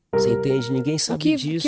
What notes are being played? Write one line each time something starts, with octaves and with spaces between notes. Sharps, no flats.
C2 C3 G3 A#4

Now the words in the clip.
Você entende? Ninguém sabe o que, disso.